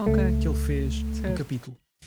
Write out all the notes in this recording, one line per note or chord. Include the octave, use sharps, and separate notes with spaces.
C#2 A3